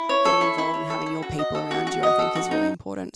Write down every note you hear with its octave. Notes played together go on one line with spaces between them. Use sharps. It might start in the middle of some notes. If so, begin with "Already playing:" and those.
Already playing: E4
C#5
A4
E4
E4
C#5
A4
E4
F#4
D#5
A4
F#4
F#4
D#5
A4
F#4
D#4